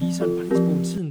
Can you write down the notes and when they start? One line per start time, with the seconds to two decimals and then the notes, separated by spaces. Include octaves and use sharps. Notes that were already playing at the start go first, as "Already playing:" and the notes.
Already playing: F3 C4
0.21 F4 A4
0.51 F3 C4 G4 A#4